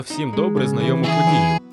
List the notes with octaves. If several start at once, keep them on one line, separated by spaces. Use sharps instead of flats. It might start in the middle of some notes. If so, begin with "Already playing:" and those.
D#4
G#3
C#3
E3
E3 G#4
E3